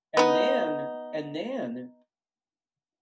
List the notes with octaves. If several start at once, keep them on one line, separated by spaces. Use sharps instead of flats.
B3 D#4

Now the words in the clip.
And then, and then